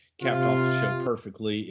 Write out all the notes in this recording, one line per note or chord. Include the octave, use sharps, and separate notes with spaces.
C3 F4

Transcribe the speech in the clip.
capped off the show perfectly.